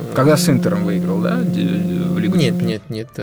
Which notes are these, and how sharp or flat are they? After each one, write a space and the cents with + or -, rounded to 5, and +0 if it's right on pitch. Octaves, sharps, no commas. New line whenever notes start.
F3 +25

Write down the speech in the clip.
Когда с Интером выиграл, да? Лигу нет, нет, нет.